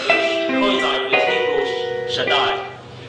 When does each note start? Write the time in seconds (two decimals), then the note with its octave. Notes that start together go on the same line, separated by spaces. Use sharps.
0.10 E4 G4 E5
0.49 C4 C5
0.79 G4
1.13 G#4 B4 C#5 D#5 F#5
1.27 F#4 A#4 B4
2.27 G4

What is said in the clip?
which coincides with Hebrew Shaddai